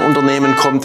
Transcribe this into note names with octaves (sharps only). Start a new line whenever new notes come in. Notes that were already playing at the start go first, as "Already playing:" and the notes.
Already playing: A4
A4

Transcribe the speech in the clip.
Unternehmen kommt